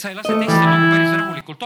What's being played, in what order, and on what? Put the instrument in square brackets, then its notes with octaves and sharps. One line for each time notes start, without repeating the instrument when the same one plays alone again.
[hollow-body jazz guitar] A3 D#5
[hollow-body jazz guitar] E3 [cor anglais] G3
[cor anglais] E4